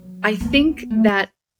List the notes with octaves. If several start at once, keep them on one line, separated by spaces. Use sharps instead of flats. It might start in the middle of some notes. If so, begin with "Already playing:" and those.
Already playing: F#3
B3
A3